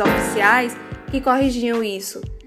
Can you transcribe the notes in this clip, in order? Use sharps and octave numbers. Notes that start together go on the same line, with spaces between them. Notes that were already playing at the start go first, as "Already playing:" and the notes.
G#2 D#3 F#3 A3 A#3 C4